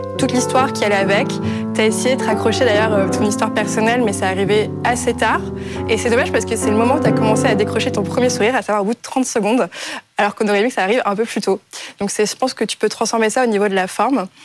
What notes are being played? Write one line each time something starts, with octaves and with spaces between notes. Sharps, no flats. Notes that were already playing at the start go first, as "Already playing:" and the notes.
Already playing: G2 B4 C5
D3 F#3 B4
B4
A4
G4
A2 A4
E3 G3
A2
F#3
A4
G2 G4
F#4
E3 G3 D4
D4
C4
B3
A2 C4
E3 G3
G2
D3
F#3
E2
B2 G3
F#2
F#3
G2 C4
B3
D3 F#3 C4
B3
G2
E3 G3
B3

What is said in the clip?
toute l'histoire qui allait avec. Tu as essayé de te raccrocher d'ailleurs ton histoire personnelle, mais c'est arrivé assez tard. Et c'est dommage parce que c'est le moment où tu as commencé à décrocher ton premier sourire, à savoir au bout de 30 secondes, alors qu'on aurait aimé que ça arrive un peu plus tôt. Donc je pense que tu peux transformer ça au niveau de la forme.